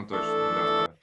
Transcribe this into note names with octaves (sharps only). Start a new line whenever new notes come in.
E3 A3 D4 A4